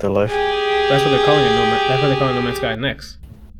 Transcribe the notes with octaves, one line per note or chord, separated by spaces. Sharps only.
G4 G#4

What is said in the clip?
their life. That's what they're calling it. No Man. That's why they're calling No Man's Sky Next.